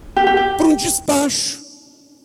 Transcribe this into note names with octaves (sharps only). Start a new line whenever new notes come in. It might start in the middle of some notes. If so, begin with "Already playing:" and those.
G4
G4
G4